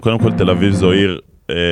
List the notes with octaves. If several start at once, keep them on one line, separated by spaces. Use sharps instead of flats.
G#2 F3 A#3
G#2 F3 A#3